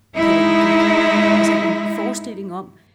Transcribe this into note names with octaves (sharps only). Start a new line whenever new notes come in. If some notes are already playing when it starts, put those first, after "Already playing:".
G#3 D#4 E4